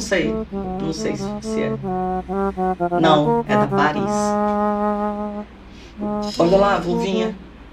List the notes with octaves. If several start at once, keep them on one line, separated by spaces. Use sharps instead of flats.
A3
G3
F#3
G3
A3
G#3
G3
G#3
A3
G3
F#3
F#3
G3
F#3
F3
F3
F#3
A#3
G#3
G3
G#3
G3
G#3
G#3
B3
A#3
A#3
A3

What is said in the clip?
sei. Não sei se é. Não, é da Paris. Olha lá, a vulvinha.